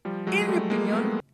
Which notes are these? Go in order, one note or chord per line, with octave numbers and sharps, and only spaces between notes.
F3 G3
F#3 G#3
G#3
G3 A3
G#3 A#3
A3 B3